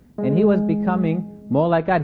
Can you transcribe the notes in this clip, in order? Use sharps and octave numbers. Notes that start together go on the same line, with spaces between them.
G#3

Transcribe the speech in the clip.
and he was becoming more like God.